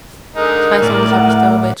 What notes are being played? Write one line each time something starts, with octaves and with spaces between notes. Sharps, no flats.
D3 G#3 D#4 A#4
A2 D5
F#5